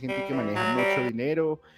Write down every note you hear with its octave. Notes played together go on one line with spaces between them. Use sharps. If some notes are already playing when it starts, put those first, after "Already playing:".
G3
E3
F#3
G3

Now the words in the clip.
gente que maneja mucho dinero,